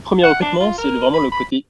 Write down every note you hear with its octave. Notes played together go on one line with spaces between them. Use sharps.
F#5
D4
F4
A#4
B5
B5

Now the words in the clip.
premiers recrutements, c'est vraiment le côté